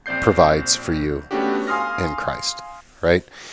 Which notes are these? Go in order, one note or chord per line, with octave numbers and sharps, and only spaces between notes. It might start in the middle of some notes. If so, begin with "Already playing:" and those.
A#1 C4 D5 G6 C7
A3 B3 C#4 D4 F#4 G4
F5 G#5 C6 D#6 F6 A#6